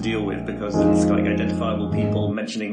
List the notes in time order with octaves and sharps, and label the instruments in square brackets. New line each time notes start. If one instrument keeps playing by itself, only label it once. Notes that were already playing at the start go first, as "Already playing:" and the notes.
Already playing: [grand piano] A#1 A#2 G#3
F2 D#3 G#3 C4 F4
G#1 G#2 D#3 G#3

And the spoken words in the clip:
deal with because it's like identifiable people mentioning